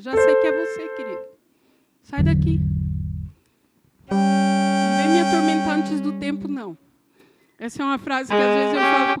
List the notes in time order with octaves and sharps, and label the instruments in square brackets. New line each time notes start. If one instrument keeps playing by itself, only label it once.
[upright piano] A4 C5
[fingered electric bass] G#1 E2 D3 F#3
[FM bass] G3 [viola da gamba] C#4 [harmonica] G5
[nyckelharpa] G#3
C#4 G4